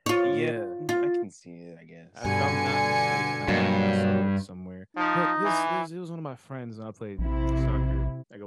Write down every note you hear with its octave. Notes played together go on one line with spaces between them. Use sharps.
F4 C#5
F4
G2 B2 D3 G#5 C#7
G2 B2 F#3 A#3
F3 D#4
E3
A#1 C3 E4